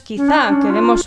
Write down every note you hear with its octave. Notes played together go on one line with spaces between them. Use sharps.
C#4
D4
C#4
F4